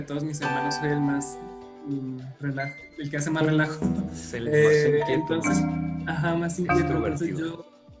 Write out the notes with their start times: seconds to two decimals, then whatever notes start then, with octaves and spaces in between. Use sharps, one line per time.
0.42 B3 G4 A5
2.60 C7
3.41 D#3
3.82 E2
5.00 E5 A#5
5.44 E2 E3 G3 C4 D4
6.69 E2 D3 D4 F4